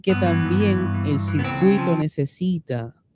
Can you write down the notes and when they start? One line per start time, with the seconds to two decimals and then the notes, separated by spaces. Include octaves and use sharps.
0.09 G2 B3
0.26 E3
0.43 G2
0.60 E3
0.77 G2
0.94 E3
1.11 G2
1.28 E3
1.39 B3
1.44 C#2 C4
1.61 C#3
1.78 F3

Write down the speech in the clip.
que también el circuito necesita